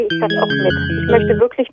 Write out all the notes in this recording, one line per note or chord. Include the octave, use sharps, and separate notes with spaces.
E3 G6
G#3 G#6
C#3 G6
F2 F#6
E3
G#3